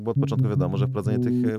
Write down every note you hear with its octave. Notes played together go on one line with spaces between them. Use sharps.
C#3
C3
C#3
C3
B2